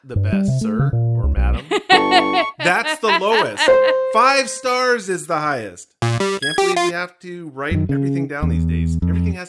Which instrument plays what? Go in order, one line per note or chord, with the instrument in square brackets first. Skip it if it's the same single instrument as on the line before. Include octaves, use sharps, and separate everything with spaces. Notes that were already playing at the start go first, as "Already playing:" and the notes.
[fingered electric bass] G2
G3
C3
A3
C#3
A#2
C#2
B1
[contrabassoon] G1 [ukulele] A4 [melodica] C#6
[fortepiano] C5
[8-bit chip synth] A#2
G3
G#6
G4
F4
[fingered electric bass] F#2 D#3
C#3
E2
F2